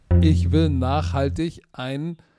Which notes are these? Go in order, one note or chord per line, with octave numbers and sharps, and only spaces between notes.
F2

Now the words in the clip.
Ich will nachhaltig einen,